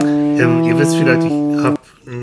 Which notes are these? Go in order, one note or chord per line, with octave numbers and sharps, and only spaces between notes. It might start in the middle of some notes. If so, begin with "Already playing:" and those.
Already playing: D3
E3
D3